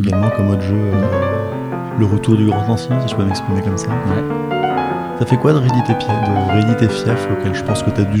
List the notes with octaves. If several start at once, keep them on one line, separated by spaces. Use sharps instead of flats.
G#3 D#5
D5
B2 D#5
B3
B2
F3 D5
C5
C3 C#5
D5
A3
C3
F3
C3
A3
C3
E3 F#5
B3
G#3 E5
A2
C3 G#5
A3
E3
E2
D3
A#3
F#3 F5
F#5
F2
G#5
F3
B3
G#3 A5
C#3
D#3 A5
G#5
B3 G5
G#3 G#5
G5
C3
F#5
D3 F5
B3
G3
G2
F#3
C#3
A#3 D#5
C#3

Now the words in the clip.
également comme autre jeu, euh, le retour du grand ancien, si je peux m'exprimer comme ça. Ouais. Ça fait quoi de rééditer, de rééditer Fief, auquel je pense que tu as dû